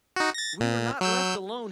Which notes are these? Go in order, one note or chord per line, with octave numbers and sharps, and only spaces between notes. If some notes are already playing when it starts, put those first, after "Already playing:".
D#4 F#4
A6 A#6
A#2
F#3 E6 G6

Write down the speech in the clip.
we were not left alone.